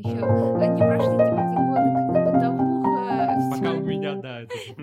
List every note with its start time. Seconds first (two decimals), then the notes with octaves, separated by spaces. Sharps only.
0.04 A#2
0.22 C5
0.29 A#2
0.42 C5
0.55 F3
0.61 D#5
0.80 A#2 D#5
0.99 C5
1.06 A#2
1.19 D#5
1.32 F3
1.38 G5
1.56 C3 G5
1.76 F5
1.82 C3
1.95 F5
2.09 F3
2.15 D#5
2.26 D#5
2.33 C3 F5
2.59 C3 G5
2.84 G3 A#5
3.10 C3 G5
3.19 F5
3.28 G5
3.36 C3
3.61 G3
3.87 G3